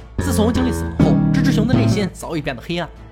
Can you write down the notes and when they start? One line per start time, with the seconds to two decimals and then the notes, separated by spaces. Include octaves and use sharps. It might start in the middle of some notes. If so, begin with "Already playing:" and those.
0.18 F2
0.55 E2
1.00 B1 D#3 G3 C#4
1.73 A2 C3 D#3
1.91 F#3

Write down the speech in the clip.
自从经历死亡后，志志雄的内心早已变得黑暗。